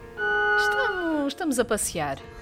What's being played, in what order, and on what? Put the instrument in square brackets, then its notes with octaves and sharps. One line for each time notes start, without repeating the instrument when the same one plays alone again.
[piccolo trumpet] G#4 [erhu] F#6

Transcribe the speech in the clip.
Estamos, estamos a passear.